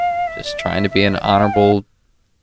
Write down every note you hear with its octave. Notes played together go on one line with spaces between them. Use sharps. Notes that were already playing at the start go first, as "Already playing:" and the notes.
Already playing: F5
E5
D5
E5
E5
D5
E5
F5
G5
F5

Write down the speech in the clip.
Just trying to be an honorable